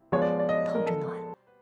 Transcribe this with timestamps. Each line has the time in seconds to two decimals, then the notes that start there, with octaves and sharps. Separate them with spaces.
0.12 F3 G#3 B3 C#5
0.22 D5
0.39 D5
0.49 D#5
0.75 A#4
0.86 A4